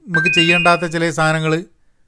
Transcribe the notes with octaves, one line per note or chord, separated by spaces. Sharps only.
G6
D#7
F7
D#7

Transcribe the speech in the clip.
നമുക്ക് ചെയ്യേണ്ടാത്ത ചില സാധനങ്ങൾ